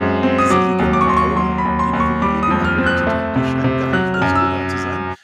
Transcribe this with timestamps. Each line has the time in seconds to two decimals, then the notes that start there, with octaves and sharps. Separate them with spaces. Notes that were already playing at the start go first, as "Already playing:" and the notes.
Already playing: F#2 G#3 C4
0.23 C4
0.38 D#6
0.50 F#3 D6
0.79 D#2
0.93 D6
1.01 C#6
1.07 D#2 C6
1.17 C#6
1.36 F#3 C6
1.58 B5
1.65 D#2
1.79 C6
1.93 D#2
2.00 C#6
2.22 G3 D6
2.43 D#6
2.51 F2
2.65 F6
2.78 C4
2.86 F#6
3.07 A3
3.36 C3
3.64 C3
3.93 F#3 F#6
4.14 F6
4.22 F#2
4.35 E6